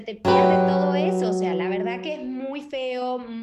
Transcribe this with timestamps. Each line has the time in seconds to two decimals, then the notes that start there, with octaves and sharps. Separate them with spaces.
0.25 F#3 F#4 G4 B4